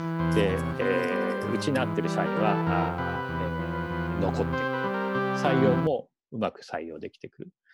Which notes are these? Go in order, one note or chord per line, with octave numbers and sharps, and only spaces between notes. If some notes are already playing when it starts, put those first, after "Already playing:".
Already playing: E3
E2 C5
C3 C#5
B3 C5
G3
G#2
E3
G3
A#4
E3
A4
F2 A#4
C3 B4
E2
F3
E2
C3
C4 C5
B4
G3
A#4
C3 G4
E3 F#4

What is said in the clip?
でえーうちに合ってる社員は、あーえー残ってくる。採用もうまく採用できてくる。